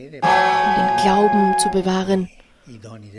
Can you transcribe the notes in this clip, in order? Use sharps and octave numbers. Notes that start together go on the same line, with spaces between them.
F3 F#3 A3 G#5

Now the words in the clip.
um den Glauben zu bewahren